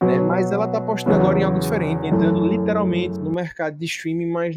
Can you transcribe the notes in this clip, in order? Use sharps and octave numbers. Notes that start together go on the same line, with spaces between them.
B2 F#3 B3 F#4
E2 C#3 F#3 B3
F#2 E3 A3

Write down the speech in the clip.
Né? Mas ela tá apostando agora em algo diferente, entrando literalmente no mercado de streaming, mas